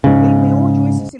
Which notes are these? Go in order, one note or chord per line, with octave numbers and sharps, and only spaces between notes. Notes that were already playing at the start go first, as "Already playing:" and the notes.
G#2 C#3